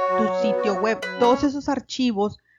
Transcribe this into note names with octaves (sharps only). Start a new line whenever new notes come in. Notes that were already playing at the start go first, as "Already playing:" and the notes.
Already playing: F#4 C#5
F#3
F#3
B3
F#4
F#3
F#3
F#3 B4
C#4
C#5